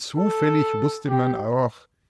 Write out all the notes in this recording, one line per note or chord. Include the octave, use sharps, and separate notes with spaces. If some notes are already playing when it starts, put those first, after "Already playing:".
A4
G4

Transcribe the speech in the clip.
zufällig wusste man auch